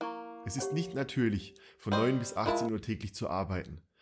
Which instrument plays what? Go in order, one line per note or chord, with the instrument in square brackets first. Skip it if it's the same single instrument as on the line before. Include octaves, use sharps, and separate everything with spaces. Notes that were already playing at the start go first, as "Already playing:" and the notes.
[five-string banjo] A#3 [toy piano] E4 C#6
[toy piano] G4 C#5 F#5
[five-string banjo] G3 C5 D#5
[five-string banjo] G#3 E4 A5 [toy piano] F4 A#4 F5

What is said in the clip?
Es ist nicht natürlich, von 9 bis 18 Uhr täglich zu arbeiten,